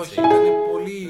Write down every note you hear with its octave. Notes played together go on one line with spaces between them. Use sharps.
E4
G#5
G#4